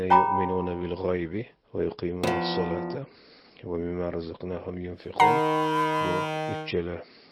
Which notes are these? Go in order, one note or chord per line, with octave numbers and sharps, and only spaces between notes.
C#5 G5 A#5 B5 D6
E2 F3
D#3 F#5 A#5 B5 C7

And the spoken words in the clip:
يؤمنون بالغيب ويقيمون الصلاة ومما رزقناهم ينفقون. بو اتشلا